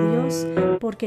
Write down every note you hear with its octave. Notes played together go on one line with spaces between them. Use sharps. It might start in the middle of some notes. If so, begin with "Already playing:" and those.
Already playing: E3
F#3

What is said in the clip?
Dios porque